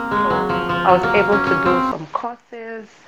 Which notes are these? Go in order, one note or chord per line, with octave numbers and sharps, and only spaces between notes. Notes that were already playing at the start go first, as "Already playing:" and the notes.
Already playing: A#3 C4
G#3
F#3
F3
F3
F#3
A#3
A#3
C#4
C#4
C4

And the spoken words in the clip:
So I was able to do some courses